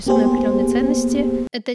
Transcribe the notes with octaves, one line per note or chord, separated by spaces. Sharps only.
A#3 B3 G4 G#4 C5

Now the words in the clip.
со мной определенные ценности. Это